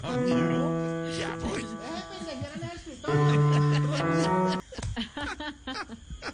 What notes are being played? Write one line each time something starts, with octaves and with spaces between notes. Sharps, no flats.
B3
E3
D3
E3
F#3